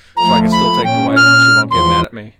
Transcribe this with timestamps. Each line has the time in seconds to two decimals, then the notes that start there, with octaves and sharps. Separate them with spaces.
0.17 F3 A3 A#5
0.52 B5
0.84 A#2 C#4 G5
1.16 F6
1.71 E2 F3 C6